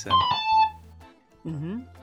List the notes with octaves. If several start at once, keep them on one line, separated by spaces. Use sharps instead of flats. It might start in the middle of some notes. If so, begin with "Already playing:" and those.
C6
B5
A5